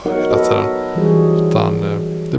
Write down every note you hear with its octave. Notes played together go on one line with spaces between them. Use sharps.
F#3 B3 D#4 A#4 C#5 F#5
F#4 A4 B4 D#5
E3 F#3 G3 F#4 G#4 C5